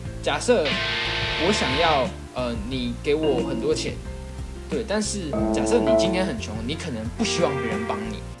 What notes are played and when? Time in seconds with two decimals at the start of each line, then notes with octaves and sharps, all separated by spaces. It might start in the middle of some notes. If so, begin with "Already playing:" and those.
0.66 A#2 A3
3.23 E3 F3 C#4 A#5 F7
5.33 A2 G#3
5.87 E5
7.19 A#3 G4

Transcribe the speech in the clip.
假设我想要。呃，你给我很多钱，对，但是假设你今天很穷，你可能不希望别人帮你，